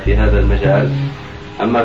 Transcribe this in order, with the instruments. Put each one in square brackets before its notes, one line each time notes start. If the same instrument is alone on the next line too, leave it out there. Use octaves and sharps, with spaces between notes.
[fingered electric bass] A1
C#3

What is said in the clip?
في هذا المجال أما